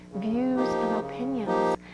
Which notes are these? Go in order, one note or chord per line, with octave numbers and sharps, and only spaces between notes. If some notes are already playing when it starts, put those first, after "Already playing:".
C#3
F3 A#3 D#4 G4
C#3
F3 A#3 D#4 G4